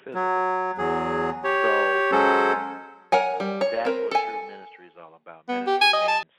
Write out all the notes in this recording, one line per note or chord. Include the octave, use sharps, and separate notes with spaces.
F#3
E2 F#3 G#4
G4 C#5
F#3 G#3 C#4 A4 C5
A#4 C#5 F#5 G#5
G3
C#5
C4 A#4 B4
A4 G#5
B3
G4
G#5
D#5
A5